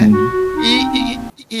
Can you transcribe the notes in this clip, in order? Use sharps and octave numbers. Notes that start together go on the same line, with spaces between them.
F#4
F#4
D#4
C4
A#3